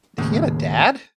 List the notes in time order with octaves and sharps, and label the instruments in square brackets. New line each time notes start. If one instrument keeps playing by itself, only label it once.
[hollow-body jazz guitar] D#2 A2 C#3